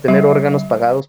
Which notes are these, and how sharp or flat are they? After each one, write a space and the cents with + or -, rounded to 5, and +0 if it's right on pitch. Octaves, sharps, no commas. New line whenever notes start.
G3 -45